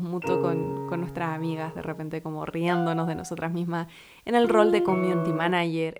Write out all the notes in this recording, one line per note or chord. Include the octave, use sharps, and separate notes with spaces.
C#3 A#4 E7
F5 F#5 F#6
F4
E3 C#5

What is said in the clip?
mucho con, con, nuestras amigas, de repente como riéndonos de nosotras mismas, en el rol de community manager,